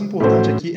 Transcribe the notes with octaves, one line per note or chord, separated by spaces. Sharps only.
A2 A3 C#4 F#4 C5